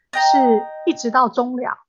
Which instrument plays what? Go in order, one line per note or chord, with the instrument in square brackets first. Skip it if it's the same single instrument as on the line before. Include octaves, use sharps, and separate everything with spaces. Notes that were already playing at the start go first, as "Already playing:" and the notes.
[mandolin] D#5 G5 A#5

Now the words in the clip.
是一直到终了。